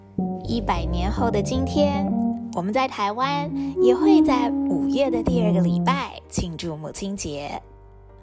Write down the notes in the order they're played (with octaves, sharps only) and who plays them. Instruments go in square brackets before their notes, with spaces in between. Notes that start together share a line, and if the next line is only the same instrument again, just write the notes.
[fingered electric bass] F#3
G1
B1
G2
D2
F2
G3
G3
A#3
[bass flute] E3
C#4
F#4
D#4
C#4
E4
F3